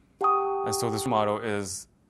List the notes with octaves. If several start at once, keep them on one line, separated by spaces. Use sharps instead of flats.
G4 F#5 G5 A5 C#6 D#6